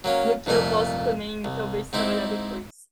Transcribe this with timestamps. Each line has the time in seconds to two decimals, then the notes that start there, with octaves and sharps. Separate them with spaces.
0.04 F#3 A#3 C#4
0.46 C2 F2 A#2 A3 G#5
1.44 C2
1.93 G#2 C4 D#4 E4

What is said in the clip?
no que eu posso também, talvez, trabalhar depois.